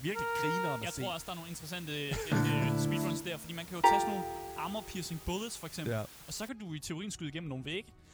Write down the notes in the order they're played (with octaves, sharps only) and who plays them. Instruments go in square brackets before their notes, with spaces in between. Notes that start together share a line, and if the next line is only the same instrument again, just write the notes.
[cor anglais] A#4
[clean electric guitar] D2 [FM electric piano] A#2 [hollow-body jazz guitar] D3 [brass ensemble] D4 E4
[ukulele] F4 G4 A4 A#5